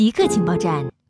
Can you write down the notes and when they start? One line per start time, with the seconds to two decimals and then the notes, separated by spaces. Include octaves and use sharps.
0.21 F2 C#3 F3 G#3 G#4
0.48 A4